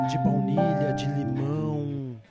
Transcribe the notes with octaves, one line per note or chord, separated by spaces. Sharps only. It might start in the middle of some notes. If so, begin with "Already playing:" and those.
Already playing: C3 F5 A5
G3
C3 D5 G5
D4
A2
A3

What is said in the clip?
De baunilha, de limão.